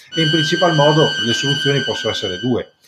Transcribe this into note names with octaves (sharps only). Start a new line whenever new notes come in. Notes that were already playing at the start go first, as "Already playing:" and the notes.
F#6 G6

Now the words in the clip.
E in principal modo le soluzioni possono essere due.